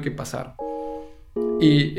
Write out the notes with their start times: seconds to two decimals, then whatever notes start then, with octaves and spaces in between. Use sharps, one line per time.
0.59 D#4 A#4 C#5 G#5
1.36 A#3 F4 G#4